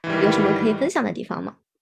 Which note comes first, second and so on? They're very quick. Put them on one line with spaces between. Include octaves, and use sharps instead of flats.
E3 G#2 G3 D#3